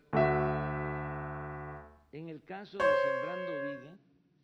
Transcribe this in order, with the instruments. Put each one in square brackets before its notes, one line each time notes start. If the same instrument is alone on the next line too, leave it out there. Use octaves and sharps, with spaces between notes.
[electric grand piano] D2 A3 F#4 E5
[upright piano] C5 C#5